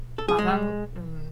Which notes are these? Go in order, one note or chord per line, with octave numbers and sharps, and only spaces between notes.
A4
G#4
G#3